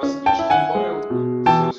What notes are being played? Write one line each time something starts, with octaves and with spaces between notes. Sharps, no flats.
C#4
G5 A5
E4
F#5 G#5
G#3
B2
E3 G5 A5